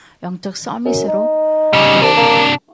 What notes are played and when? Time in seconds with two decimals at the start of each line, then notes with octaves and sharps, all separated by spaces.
0.85 F#2
1.07 D#4
1.73 C#3 G3
2.02 C2 C3 D4
2.17 A#3